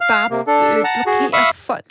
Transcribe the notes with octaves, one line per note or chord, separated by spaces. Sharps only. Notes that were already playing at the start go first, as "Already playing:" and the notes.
F5 F6
C3 A#3
D4 A4
F#5 A5 A#5
F#4 G#4
E5 F5 B5 C#6 D#6 E6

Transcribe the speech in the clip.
bare øh, blokerer folk,